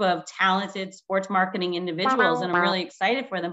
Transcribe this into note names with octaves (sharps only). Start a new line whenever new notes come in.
C4
B3
F3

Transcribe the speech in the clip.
of talented sports marketing individuals, and I'm really excited for them.